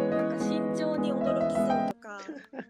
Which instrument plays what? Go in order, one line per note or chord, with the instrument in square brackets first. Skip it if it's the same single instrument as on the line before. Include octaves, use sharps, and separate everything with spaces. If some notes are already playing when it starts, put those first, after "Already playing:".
Already playing: [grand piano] E3 G#3 B3 B4 C#5
E3 D#5
G#3 B3
E3
G#3 B3
E5
E3 D#5
E5
G#3 B3 E5
G5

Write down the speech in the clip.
なんか身長に驚きそうとか